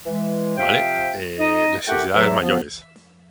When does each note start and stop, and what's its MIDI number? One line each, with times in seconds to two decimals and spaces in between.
0.05 0.54 52
0.05 0.54 56
0.57 1.15 48
0.57 1.15 53
0.57 1.15 76
0.57 1.15 77
0.57 1.15 79
1.39 1.74 63
1.39 1.74 75
1.87 2.03 57
1.87 2.03 64
1.87 2.03 67
1.87 2.03 70
1.87 2.03 78
1.87 2.03 79
2.13 2.36 40
2.13 2.36 54
2.13 2.36 76
2.41 2.58 53
2.41 2.58 59